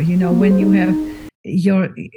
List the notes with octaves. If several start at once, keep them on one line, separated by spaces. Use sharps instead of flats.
F#4
A#3
G#4
C5
D#4